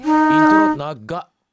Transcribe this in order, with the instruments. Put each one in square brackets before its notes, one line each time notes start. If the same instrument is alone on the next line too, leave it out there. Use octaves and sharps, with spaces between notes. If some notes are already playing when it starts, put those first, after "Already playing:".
[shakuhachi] D#4